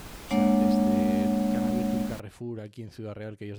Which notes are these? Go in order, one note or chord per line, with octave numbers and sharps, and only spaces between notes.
G#3 A#3 D4 C#5 F#5